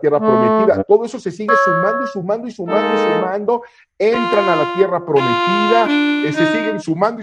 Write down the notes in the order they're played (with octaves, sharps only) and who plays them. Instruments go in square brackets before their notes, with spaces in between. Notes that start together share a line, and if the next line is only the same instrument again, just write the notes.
[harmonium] A3
G2
[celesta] C#5 C#6 E6 G#6
[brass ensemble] G#3 A#3 D#4 A4
[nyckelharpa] F4
F4
D4
D#4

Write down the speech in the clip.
tierra prometida, todo eso se sigue sumando y sumando y sumando y sumando, entran a la tierra prometida, eh, se siguen sumando